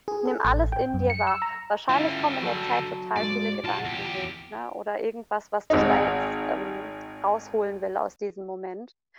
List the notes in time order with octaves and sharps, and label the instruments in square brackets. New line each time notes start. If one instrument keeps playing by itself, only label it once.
[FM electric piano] G#4
A4
A1
G5
F#2
C#7
E6
A#5
[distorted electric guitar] D3 G3 [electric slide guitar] C#4 E4 F4
[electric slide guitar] F#3 A4
[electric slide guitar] G#2 G#3 F#4 [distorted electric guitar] D5
[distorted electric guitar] B1 A5 [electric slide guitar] F4 F#5
[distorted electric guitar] E2 G4
[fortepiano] G#1 D#4